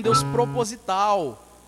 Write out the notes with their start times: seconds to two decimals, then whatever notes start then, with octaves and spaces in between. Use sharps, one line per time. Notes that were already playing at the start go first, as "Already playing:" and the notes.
0.04 B2
0.11 C#3 E6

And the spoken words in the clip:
Deus proposital.